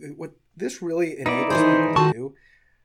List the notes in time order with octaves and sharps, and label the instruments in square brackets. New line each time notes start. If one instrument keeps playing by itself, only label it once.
[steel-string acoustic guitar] B3 [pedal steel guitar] D#4 E4 D5
[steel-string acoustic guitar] D#3 E3 G#4 [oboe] C5
[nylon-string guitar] D#3 F#4 A5 [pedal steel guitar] F4 A4 C#6